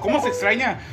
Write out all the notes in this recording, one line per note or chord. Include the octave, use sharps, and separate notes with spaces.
D#5
A#5
G#5
B4